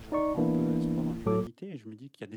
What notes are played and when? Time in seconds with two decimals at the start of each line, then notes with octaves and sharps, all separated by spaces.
0.12 D#4 D5 C#6
0.37 E3 A#3 B3 D4 E4
1.26 A2 F#3 A4 D6